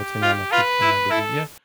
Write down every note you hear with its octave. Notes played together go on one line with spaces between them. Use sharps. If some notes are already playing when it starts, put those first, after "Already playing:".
Already playing: G4
F4
F4 B4
E4
E4 A4